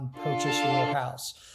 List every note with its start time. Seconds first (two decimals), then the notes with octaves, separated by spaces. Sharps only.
0.15 D4 F4 A4
0.46 F5 A5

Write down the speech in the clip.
and purchase your house